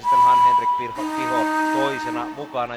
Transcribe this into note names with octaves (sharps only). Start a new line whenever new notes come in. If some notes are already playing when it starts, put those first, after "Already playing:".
B5
D#4